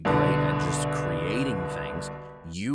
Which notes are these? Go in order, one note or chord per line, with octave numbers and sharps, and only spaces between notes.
C2 B2 D3